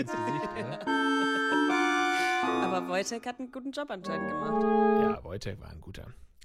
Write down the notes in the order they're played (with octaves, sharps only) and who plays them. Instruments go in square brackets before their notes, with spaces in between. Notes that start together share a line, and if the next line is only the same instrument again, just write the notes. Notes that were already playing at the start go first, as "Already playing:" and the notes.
[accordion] D#4 F4
G#3
[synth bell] C#4 [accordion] A4 G6
[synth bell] D4
[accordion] F4 F#5 D6
[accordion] B2 D#6 [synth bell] C4 F4
[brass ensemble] D#2 G3 C#5
A3 G#4